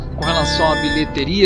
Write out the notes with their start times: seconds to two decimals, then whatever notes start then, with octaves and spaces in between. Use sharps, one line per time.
0.22 E3 A#3 D4 G#6 A6